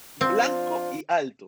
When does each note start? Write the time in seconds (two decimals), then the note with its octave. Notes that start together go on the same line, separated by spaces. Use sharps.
0.21 F3 C4 D4 F4 C5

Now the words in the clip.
blanco y alto.